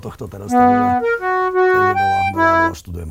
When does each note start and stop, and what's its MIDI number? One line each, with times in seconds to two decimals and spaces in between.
0.49 0.98 59
1.02 1.14 70
1.20 1.48 66
1.53 1.91 66
1.95 2.28 79
2.36 2.66 64